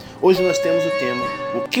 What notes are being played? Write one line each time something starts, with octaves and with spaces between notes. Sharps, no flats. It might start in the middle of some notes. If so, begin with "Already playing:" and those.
C#5